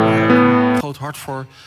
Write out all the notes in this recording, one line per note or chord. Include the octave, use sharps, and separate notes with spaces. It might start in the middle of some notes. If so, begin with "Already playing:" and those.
Already playing: A2 E3
B3